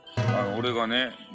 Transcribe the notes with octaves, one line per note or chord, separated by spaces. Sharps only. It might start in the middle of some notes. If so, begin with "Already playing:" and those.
B2
A#2
B3